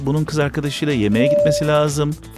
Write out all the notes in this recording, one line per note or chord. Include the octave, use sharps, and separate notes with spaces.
E4
G3
D#3
F5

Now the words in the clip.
Bunun kız arkadaşıyla yemeğe gitmesi lazım.